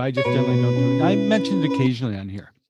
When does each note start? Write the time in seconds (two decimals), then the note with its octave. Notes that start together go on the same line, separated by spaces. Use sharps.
0.17 C#5
0.25 B2 B4
0.50 B2
0.76 C#4
1.01 E4
1.26 C#4
1.51 C#4
1.70 B4